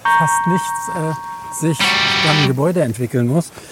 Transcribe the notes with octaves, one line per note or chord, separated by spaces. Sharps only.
A#5 C#6 G6
G3 F#4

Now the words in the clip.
fast nichts äh, sich dann ein Gebäude entwickeln muss,